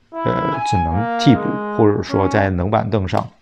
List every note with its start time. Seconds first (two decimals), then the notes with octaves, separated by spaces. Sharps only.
0.14 E4
0.53 G#5
0.91 A#3
1.34 G#3
2.10 C#4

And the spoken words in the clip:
呃只能替补，或者说在冷板凳上，